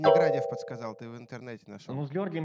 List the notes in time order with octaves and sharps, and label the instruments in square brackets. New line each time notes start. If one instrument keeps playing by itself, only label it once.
[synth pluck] A#4 B4 C#5 E5 G5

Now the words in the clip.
не Градев подсказал, ты в интернете нашел? Ну, с Георгием